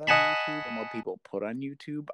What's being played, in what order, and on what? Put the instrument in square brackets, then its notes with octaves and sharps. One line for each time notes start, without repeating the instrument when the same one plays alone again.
[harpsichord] D#5 F#5 G#5 A5 B5